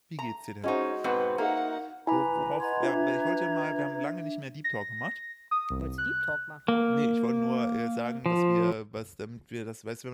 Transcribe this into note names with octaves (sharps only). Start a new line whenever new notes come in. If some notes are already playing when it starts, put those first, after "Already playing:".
A#5
G#3 C#4 D#4 F#4 C5
G#2 B2 C4 B4 F#5
A#3 D#4 A#4 E5 F#5
E4 B4 G#5 A#5 B5 D6
B4 D#5 F#5 A#5 C6 G#6
D4 F4 E5
A#6
D#6
C2
F#6
A#3
F3